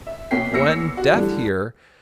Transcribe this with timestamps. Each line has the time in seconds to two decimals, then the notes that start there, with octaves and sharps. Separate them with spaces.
0.07 E5
0.31 B2 A#3 C#4 G5 B6 C7
0.52 E2 A#3 C#5 E6 A#6 C#7
0.97 F#4
1.14 D3 E3 G3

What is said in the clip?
Gwen death here.